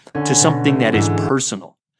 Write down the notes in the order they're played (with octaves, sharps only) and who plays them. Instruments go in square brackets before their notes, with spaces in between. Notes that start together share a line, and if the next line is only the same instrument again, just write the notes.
[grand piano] D3 [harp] C#4
[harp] B2
A3
[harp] G#2 [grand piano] E3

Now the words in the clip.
to something that is personal,